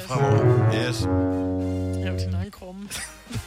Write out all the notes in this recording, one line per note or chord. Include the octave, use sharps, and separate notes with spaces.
C#3
A2
B2
A2
F#2